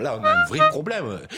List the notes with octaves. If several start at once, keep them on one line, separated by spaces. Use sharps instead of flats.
D#5
F5
D#5